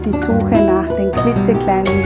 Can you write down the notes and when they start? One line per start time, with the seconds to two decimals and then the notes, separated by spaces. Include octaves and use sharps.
0.13 D4
0.30 G2
0.54 E4
0.90 B4
1.17 D#5
1.36 G3
1.54 G4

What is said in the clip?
die Suche nach den klitzekleinen